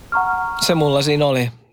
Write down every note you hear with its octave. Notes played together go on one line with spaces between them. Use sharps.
F#5 A#5 C#6 F6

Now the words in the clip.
se mulla siinä oli